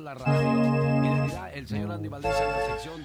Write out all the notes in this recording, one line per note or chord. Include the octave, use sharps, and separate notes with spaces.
C#3 A#3 D#5 G#5 C6 E7
G#2
G#1 A4 C#5 F5 A5 E7